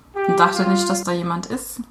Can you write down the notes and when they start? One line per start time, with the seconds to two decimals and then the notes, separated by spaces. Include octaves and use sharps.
0.15 G4
0.54 F4